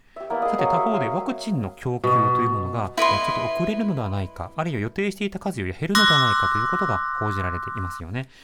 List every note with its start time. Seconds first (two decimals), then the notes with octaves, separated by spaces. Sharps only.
0.16 G4 E5
0.30 A#3 B3 E4 D5
0.42 G#4 D#5
0.59 F#3
0.76 E5
0.91 F#4 C5 F5 G#5
2.04 B2
2.97 E4 B4 D#5 C6
5.95 C6 D6 E6 F#6 A#6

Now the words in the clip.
さて他方でワクチンの供給というものがちょっと遅れるのではないか、あるいは予定していた数より減るのではないかということが報じられていますよね。